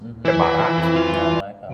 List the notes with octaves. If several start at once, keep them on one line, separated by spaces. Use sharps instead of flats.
E3 E4
E3
E3
F2
E3 F4
E3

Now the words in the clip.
Uhum. É barato? Não, não é, cara.